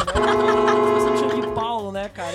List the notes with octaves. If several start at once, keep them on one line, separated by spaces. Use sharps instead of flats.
B2 A3 F4 G#4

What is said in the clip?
Eu adoro quando as pessoas me chamam de Paulo, né, cara?